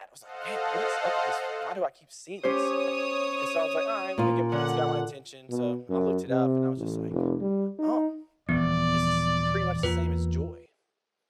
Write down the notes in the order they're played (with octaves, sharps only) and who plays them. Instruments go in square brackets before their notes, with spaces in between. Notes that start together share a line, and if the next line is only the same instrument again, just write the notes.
[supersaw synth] A4 C5 D#5 F5 F#5
[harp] C#4 G4 C5 [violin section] C#5 D#6
[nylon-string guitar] A#2 F4
[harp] D3 C#4 [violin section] F#5
[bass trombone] B2
F#2
C3
A1
F1
G3
D#4
[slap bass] D#1 E3 F3 [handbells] B3 [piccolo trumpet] D5
[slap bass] E2 A#3 [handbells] F4 B4